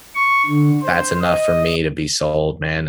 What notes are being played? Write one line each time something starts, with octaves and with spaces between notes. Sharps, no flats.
C#6
D3
C5
D#5